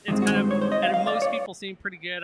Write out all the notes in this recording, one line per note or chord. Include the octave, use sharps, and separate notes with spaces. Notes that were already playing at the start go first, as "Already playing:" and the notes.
G2 D#3 G#3 C4
F#4
C5
C#5
C5
D#5
F5
F5
D5
C#5